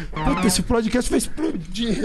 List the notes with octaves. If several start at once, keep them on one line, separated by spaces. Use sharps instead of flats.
D#3
F3
F#3